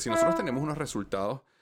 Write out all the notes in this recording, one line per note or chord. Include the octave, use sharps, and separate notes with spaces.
E4